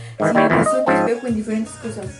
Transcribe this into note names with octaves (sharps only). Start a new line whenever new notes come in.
G#2 D#3 E3
D#3 G3 E4 G4 C#5
G1 C2 F2 E3
D#5
G#2 F3 C4 A5